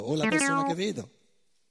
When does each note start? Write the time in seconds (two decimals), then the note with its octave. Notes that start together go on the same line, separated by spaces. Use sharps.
0.23 A3
0.32 D#4
0.40 C#4